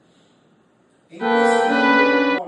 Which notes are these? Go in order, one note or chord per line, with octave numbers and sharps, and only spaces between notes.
A#3 A4 B4 G5
C#4 D4 B4